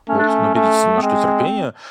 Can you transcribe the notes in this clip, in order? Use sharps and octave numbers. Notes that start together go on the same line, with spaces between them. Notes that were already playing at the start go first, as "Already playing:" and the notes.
A3 C#4
D4
C#4
A3
B3
G#3 C4